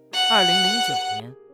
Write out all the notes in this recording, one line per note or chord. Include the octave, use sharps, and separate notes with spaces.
F#5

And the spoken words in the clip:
二零零九年，